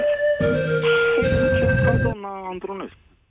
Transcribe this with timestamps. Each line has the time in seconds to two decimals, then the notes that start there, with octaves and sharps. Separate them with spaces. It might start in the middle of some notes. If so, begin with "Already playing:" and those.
Already playing: D5
0.40 D#3 A#4
0.53 C5
0.66 A#4
0.81 A#4
1.22 D#3 C5
1.32 D3
1.52 G2
1.63 G2
1.72 A2
1.83 A#2
1.93 D3